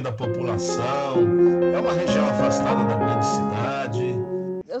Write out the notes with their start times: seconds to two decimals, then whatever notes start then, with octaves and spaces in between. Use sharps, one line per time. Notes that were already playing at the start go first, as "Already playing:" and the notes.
0.23 F3 C5
0.54 C4
0.69 G#4
0.84 C4
1.15 F3 F4
1.39 F4
1.46 C4
1.62 C5
1.77 C4
1.84 C5
2.08 G#3 C#5
2.39 C#3 C5
2.69 G#3 A#4
3.01 C#3 G#4
3.32 G#3
3.62 C#3
3.94 F#3
4.24 F#3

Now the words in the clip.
da população, é uma região afastada da grande cidade. Eu